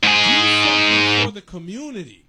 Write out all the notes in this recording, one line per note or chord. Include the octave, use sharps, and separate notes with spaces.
G#2 G#4